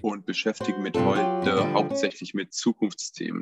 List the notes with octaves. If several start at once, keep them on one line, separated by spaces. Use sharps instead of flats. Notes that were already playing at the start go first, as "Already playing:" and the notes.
F#4 C5
G2 C3 D4 F4 A4
F#3 F4 G4
F#2 C4
D3 F3 G3
C#4